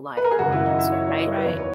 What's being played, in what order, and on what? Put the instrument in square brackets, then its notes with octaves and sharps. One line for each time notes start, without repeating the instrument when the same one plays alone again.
[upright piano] B4
A#4
G#4
G#1 F#2 C#3 F#4
E4
D#4
E4
C#5
D#5
C#5
B4
E2 D#3 F#3 B3 C#5